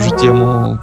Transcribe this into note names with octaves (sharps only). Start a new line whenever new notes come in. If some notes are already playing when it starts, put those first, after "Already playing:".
G#3
F3
A#4
F#4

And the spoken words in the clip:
же тему.